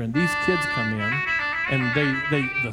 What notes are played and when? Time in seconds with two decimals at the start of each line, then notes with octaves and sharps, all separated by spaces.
0.15 D4
0.99 E4
1.12 F#4
1.26 E4
1.40 D4
1.54 E4
1.67 F#4
1.81 D4
1.93 C#4
2.02 D4
2.12 E4
2.23 E4
2.33 F#4
2.43 G4
2.53 G4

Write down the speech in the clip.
and these kids come in, and they, they, the